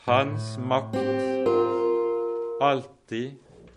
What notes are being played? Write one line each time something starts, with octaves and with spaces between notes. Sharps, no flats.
A2
C4 G4
F4 A#4